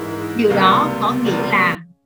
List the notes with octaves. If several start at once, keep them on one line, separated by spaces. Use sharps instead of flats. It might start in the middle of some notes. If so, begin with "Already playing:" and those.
Already playing: G#2 E3 G#3 E4 A#4
C#2 C3 G3 A#3
C#2 C3 G3 A#3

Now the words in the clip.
điều đó có nghĩa là